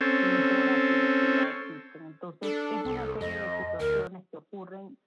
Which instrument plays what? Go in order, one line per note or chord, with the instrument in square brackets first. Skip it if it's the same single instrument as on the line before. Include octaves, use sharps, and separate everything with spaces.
[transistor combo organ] C4 C#4 A4
[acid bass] D4 [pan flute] A4
[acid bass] C2
[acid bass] F2 [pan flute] D#5
[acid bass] D2 [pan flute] A#4